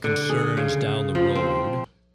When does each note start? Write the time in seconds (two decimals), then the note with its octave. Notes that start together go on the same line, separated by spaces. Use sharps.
0.04 D3
0.30 G#4
0.57 C#3
1.15 F3
1.35 C4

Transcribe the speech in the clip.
concerns down the road